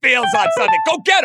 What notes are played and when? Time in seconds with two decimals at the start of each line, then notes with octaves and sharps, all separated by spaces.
0.23 G5
0.34 G#5
0.46 E5
0.57 B4
0.68 A5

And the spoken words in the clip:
Fields on Sunday. Go get